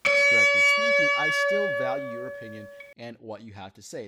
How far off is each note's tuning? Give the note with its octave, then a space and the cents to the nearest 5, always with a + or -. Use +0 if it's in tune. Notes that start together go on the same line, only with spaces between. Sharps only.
C#5 +45